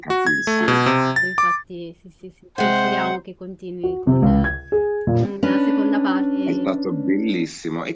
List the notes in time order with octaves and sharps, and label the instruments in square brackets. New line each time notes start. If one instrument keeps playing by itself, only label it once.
[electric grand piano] F#4
G#6
A3
B2
C3
A6
D6
[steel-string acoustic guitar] C3 G#3 [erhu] C5 [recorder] F#5
[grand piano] F#4
C3
C#2
G#6
G#4
A#2
[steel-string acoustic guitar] C#4 D4 B4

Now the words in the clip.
Eh, sta arrivando, infatti, sì, sì, sì, sì, speriamo che continui con, eh, con una seconda È parte. stato bellissimo e